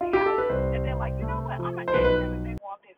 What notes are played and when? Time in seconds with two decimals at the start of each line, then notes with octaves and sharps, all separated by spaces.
0.01 F4
0.13 G4
0.26 A4
0.38 B4
0.50 C2 C5
0.86 C3
1.22 A3
1.59 F3
1.88 C5
1.94 B1 B4
2.04 B4